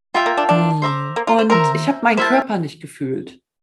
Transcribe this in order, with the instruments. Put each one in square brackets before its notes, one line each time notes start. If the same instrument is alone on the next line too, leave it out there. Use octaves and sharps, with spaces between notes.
[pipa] G3 [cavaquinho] F4 A#4 E5 G5
[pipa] A#3
D4
D4
[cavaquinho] C5 E5 A#5 D6
[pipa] A#3
F4
C5
[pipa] A#4 [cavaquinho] C5 E5 A#5
[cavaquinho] E4 A#4 E5 A5 [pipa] C5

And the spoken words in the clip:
Mhm. Und mhm. ich habe meinen Körper nicht gefühlt.